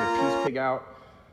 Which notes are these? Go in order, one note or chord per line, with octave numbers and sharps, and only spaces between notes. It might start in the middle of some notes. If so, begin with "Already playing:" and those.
Already playing: A#3 F4 A#5
C#4